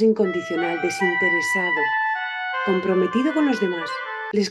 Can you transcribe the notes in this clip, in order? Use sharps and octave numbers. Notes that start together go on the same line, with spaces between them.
E5
F#5
G5
B5
A5
F#5
C5
D5
C5
B4
D5
C5
B4
A4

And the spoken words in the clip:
incondicional, desinteresado, comprometido con los demás, les